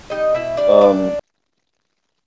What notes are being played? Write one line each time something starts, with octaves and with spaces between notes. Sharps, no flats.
G3 D#4 D#5
B2 E4 E5
G3 D4 D5
A#2 D4 D5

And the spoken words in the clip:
Ähm,